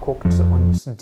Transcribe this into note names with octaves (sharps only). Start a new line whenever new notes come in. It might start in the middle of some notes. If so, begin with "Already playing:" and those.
F2